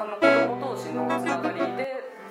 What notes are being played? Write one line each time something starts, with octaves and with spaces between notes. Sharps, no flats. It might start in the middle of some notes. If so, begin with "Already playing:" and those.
B2 G3 B3 C#4 E4
B2 G3 B3
C#4 E4
C#4 E4
B3 D#4
B2 G3 B3 C#4 E4